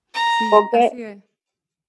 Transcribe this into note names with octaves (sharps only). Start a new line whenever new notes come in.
A#5